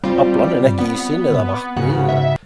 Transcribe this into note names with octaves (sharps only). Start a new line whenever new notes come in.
G3 C4 F4
B3
G#2 C#3 F#4 F#5
E5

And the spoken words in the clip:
aflan en ekki ísin eða vatnið eða,